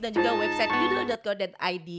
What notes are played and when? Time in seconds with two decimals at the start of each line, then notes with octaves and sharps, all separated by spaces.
0.16 G#2 D#4 F4 C5 A5
0.70 G#2 B3 C#6